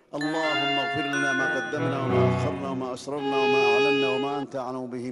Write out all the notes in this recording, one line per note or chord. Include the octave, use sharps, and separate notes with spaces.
D#3 A6
C#3 F5
F4 F#6
F2 D#3 F3
B2 E3
F#2 B2
G#4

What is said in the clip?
اللهم اغفر لنا ما قدمنا وما أخرنا وما أسررنا وما أعلنا وما أنت أعلم به